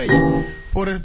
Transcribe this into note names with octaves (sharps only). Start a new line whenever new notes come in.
D#2 C#3 E3 A#6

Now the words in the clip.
ella, por,